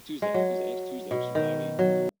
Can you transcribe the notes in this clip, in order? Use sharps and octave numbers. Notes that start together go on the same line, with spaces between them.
G#3
F#3
B2
D#3
F#3